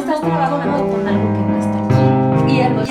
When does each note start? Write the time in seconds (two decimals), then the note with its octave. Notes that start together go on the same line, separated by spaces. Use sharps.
0.23 E3
0.64 G3
1.06 G#2
1.48 G#2
1.90 C3
2.32 D#3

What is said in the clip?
estás trabajando cómo? con algo que no está aquí. Y al, O y